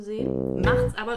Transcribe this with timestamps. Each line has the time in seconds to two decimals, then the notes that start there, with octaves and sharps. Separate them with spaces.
0.18 C2
0.64 A#1 C#3 B4